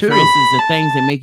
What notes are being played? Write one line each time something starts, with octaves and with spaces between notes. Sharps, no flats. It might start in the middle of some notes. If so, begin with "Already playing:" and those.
B5
A5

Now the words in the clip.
for instance, the things that make